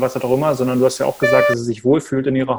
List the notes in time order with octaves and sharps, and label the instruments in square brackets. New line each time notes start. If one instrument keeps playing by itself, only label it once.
[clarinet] D5